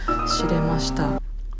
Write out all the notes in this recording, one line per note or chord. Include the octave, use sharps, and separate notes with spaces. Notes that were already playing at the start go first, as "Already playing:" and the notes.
A#2 E6
D#6
E6
G3 A#3
C3
D#3 G3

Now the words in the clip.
知れました。